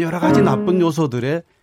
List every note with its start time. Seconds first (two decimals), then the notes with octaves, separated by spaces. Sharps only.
0.23 D#4
0.29 C#3
0.35 G#3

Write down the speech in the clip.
여러 가지 나쁜 요소들의